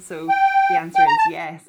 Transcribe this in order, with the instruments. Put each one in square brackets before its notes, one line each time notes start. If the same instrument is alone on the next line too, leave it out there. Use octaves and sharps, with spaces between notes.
[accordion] G5
G5
A#5
A5